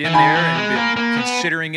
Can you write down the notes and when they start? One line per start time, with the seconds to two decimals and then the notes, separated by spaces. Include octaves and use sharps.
0.04 E3
0.13 D#3 G#5 B5
0.35 E3
0.55 G#3
0.75 A#3
0.96 A#3
1.17 B3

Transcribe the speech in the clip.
in there and been considering